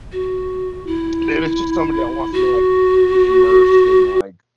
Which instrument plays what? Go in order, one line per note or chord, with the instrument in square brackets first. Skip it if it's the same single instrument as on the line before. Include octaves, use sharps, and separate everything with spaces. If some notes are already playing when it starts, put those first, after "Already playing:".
[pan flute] F#4
E4
F#4